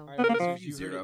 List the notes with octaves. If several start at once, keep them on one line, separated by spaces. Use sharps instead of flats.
B3
A#4
A#3
A#4
F3